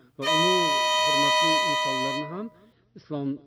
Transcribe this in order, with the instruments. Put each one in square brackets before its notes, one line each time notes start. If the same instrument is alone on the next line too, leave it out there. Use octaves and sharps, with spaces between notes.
[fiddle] D#5 B5